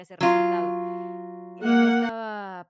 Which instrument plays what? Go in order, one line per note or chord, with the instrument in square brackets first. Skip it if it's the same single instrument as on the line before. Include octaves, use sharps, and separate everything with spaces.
[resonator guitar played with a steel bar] F#3 F4
[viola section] A#3 F#5